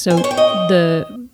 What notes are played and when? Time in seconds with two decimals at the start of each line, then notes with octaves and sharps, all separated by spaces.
0.10 G#5
0.17 C5
0.24 C#5
0.31 G5
0.37 D#5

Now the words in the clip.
So the